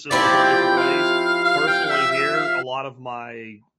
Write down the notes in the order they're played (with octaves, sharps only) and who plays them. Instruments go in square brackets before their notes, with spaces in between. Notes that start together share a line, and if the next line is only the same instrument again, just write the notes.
[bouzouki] F3 C4 E4 G4 [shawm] D5
[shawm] G5
F5
F5
G5
F5
E5
E5
F5